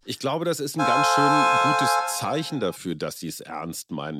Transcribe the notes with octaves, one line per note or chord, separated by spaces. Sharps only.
A4 C5 F5 G#5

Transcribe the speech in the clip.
Ich glaube, das ist ein ganz schön gutes Zeichen dafür, dass sie es ernst meinen.